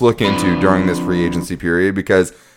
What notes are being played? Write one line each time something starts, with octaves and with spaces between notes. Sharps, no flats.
F3 C4 D4 B4